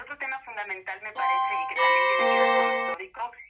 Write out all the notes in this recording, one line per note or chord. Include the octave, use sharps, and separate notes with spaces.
G5 C6
C5 B5 D6 A#6 C#7
A#3 G5